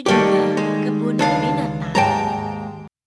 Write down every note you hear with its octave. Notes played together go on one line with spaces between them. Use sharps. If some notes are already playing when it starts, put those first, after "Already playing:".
D#3 G3 A3 A#3 G4 D5
G#3
C#2 D4 F5
D#2 G#2 G#3 G5 A5 A#5